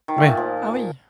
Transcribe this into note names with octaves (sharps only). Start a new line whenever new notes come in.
D#3
A3
A#2
F3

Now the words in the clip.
Ouais. Ah oui.